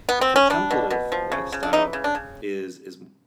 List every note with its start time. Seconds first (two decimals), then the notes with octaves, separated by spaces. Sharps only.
0.09 B3
0.21 C4
0.36 C#4
0.50 G3 D4
0.71 B2
0.90 B2
1.12 F3
1.32 C#3
1.52 C#3
1.63 D4
1.73 E3 D#4
1.93 C#3
2.04 D4
2.15 C#3